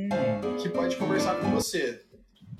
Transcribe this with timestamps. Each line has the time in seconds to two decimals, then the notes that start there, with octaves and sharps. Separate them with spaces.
0.11 D3 A3 D4 C5 F5 G#5
0.42 B3 G#4 D5
0.74 C4 D5
0.99 D#3 E3 A3 A4 C#5
1.16 D4 F4 B4 D5
1.41 E2 G#2 G3 B3 D5 G#5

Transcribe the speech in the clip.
Hum. que pode conversar com você,